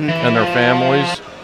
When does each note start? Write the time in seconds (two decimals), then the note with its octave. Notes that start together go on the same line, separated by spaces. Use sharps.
0.08 E3
0.35 F3